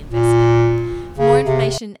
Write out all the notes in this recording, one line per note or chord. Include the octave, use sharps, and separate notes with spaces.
A#2
C#3
C3